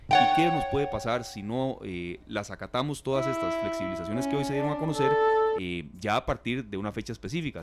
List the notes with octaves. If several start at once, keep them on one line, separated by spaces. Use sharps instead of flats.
C#5 F#5 G5
E4
C#4
D4
A4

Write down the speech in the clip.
¿Y qué nos puede pasar si no eh, las acatamos todas estas flexibilizaciones que hoy se dieron a conocer eh, ya a partir de una fecha específica?